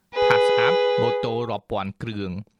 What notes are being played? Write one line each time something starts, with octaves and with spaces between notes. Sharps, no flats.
G#4 B4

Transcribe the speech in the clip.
Pass Up ម៉ូតូរាប់ពាន់គ្រឿង